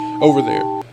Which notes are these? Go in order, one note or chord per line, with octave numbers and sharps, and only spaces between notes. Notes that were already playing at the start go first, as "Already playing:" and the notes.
Already playing: D#4 A5
D#4
G5
D#4
A5
G4